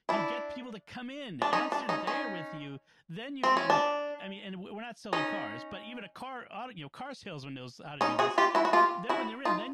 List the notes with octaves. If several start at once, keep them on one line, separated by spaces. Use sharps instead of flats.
D4 E4
D4
C#4 D#4
D4
C#4 D#4
C#4 D#4
C4
C#4
D4
C#4 D#4
C#4 D#4
F#4 G#4
F4 G4
E4 F#4
F#4
F4 G4
E4 F#4
D#4 F4